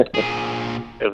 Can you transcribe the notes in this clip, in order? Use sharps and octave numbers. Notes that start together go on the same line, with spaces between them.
A#2 G#4